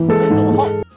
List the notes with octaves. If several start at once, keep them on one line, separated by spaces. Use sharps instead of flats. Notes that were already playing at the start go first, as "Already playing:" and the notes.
Already playing: E3
G#3 A4
G#2
G#3